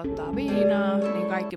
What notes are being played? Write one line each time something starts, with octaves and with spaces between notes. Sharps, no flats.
C#4 A4
G#3
G3 G#4
E4 A4 C#5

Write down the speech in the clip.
ottaa viinaa, niin kaikki